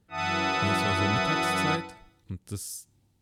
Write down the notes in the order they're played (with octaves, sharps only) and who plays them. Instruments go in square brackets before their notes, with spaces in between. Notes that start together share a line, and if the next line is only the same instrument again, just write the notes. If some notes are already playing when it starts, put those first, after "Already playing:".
[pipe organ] F#2 E3 E5 F#5 A5 D#6